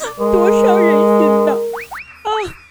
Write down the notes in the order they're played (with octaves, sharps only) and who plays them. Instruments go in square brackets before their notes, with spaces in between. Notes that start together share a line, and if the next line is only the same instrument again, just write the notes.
[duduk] G#3 [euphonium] A#4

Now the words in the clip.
多伤人心呐啊！